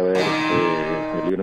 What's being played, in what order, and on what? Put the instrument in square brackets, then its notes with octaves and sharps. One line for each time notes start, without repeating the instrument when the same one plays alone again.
[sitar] A#2 D#3